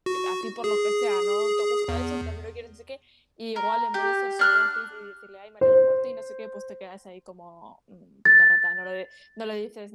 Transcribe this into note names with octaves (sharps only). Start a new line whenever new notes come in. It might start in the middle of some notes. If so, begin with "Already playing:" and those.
F#4
G#4
E2
A#4
G4
D4 F6 F#6
C5
A6